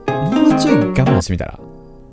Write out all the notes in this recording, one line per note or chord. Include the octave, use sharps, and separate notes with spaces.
C3 G#4
C4 D#4
D#3 G#3 C4
D4 A#4 C#5
F#3
C3 F#3 A#3 C4 C#4